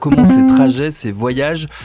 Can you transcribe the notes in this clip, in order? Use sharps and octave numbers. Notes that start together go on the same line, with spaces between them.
C#4
B3
F#3
C4